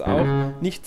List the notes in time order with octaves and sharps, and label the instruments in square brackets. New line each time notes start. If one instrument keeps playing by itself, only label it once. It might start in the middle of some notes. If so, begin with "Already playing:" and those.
[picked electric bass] G2
E2
C#3